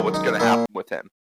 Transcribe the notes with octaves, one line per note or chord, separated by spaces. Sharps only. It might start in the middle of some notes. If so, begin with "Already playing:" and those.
Already playing: F#2 D#3 G#3
D#4
A#2 A#3 E4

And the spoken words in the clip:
what's going to happen with him.